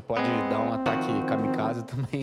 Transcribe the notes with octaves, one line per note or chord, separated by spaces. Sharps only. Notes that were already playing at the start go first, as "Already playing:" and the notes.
G#3 B3 C4
D#3 F3 F#4